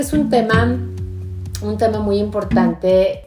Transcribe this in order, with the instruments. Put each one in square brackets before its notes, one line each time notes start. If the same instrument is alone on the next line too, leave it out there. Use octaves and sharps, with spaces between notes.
[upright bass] E3 A3
F#2
A#3 E4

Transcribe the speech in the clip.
es un tema, un tema muy importante